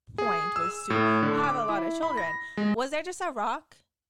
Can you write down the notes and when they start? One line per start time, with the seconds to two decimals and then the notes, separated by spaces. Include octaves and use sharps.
0.18 G#4
0.56 E6
0.90 A2
1.23 D3
1.43 D6
1.69 E4
2.03 B5
2.17 A#6
2.57 G#3